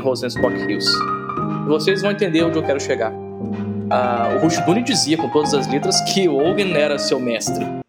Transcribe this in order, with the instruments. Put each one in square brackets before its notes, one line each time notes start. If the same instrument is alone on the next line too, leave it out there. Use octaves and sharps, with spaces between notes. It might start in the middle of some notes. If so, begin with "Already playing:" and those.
Already playing: [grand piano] A#2 G#3 D4
[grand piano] C3 G3 A#3 D4 F4 [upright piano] A#6
[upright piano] A#6
F6
D#6
D6
D#6
D6
[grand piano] D#3 G#3 D#4 [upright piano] D#6
[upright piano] G#6
G6
[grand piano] G2 D3 G3 D4 F4 [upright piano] D#5
[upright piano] G5
[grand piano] G#2 G3 A#3
[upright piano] G#5
G5
F5
D5
D#5
[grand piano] A#2 F3 C4 [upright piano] F5
[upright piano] F5
G5
G5
G#5
A#5
[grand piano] D#3 G#3 C4 [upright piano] G#5
[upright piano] G5
G5
F5
F5
D5
[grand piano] D3 G#3 D#4 [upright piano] D#5
[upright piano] D#5
D#5
[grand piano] C3 F3 C4 F4 [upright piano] F5